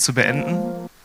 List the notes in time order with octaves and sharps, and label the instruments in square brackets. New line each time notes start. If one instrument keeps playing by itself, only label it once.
[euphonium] F3 [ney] A#3
[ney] G#3
A#3